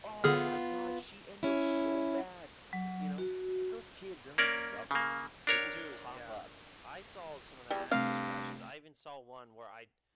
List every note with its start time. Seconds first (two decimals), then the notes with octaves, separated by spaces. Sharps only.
0.24 D3 B3 F4 G#4 F6
1.43 C#4 E4
2.73 F#3
3.18 F#4
4.38 A#3 C#4 A#4 D5
4.91 C#3 A#3
5.47 D4 A#4 C#5
7.70 E2 G3
7.91 G2 C3 A3 C4 F5